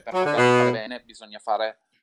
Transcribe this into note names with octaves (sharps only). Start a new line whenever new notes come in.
F#3
D3
B2